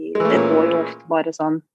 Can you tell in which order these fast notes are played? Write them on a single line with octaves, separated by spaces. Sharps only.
G#3 E3 A3 C#4 A#2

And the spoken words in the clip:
det går jo ofte bare sånn